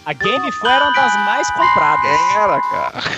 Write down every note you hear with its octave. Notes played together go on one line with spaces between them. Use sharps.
D#6 A6
B5 F#6 G6 F#7 G7
G#5 F#6 B6 D7
B5 C6 A#6 C7
B5